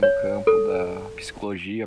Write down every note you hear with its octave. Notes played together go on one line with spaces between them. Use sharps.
C#5
A4